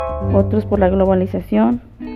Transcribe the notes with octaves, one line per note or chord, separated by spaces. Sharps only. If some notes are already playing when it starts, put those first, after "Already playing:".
Already playing: C5 E5 G#5 C#6
G2